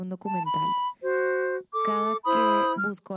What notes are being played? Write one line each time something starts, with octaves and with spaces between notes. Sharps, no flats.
A5
B5
F#4 C5
A4 D6
E4 C5 B5 D#6
F6